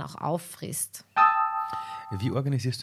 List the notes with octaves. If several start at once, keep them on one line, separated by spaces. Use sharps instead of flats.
G5 A5 D#6 E6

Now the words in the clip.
auch auffrisst. Wie organisierst